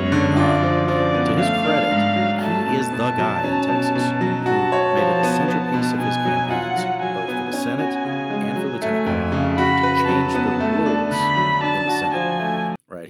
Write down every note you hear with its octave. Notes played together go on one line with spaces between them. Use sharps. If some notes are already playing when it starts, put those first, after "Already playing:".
Already playing: F#2 G#3 B3 C#5
D3
F4 D5
F3
F3 D5
B3
A3 F5
D4
G#2
F#3
A3 A5
B2
B2 A5
F#3
C#4
B2
B2
F#3
F#4 A5
C#5
F3
B3
B3
B2
B2 G#5
F#3
F4 F#5
F#3
F#3 G#5
B3
C#4 G#5
F#4
C#3
G#3
F#3
A3
F2
C#3
F#4 B5
B4
F#3 A5
B3
A3
D4
D3 B5
F#3
D4 A5
F#4
F3 G#5
A3